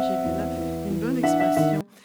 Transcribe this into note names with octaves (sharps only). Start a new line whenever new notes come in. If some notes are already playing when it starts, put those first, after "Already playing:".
Already playing: C4 E5 F#5
E2
E3
E3
D4 E5 F#5
E5 F#5
D#3 E5 F#5